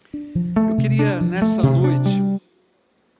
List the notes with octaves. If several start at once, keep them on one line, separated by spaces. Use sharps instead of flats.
D4
F3
A3
C3
D4
F3
A3
C3
D4
G3